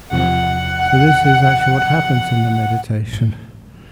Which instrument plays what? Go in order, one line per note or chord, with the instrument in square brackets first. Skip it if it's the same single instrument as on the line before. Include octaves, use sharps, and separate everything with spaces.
[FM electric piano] E2 C3 F3 [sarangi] F#5